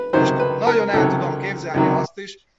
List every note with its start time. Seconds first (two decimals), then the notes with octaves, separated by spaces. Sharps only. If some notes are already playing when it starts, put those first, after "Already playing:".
Already playing: B4
0.13 C#2 C3 D#3 F#3 C5
0.39 B4
0.67 A#4
0.93 C#2 C3 D#3 F#3 A4
1.74 C#2 C3 D#3 F#3